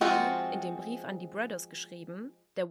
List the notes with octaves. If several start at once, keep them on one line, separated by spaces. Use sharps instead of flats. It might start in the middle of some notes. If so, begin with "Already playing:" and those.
F3 G#3 C4 F4 F#4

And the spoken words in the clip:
wie in dem Brief an die Brothers geschrieben, der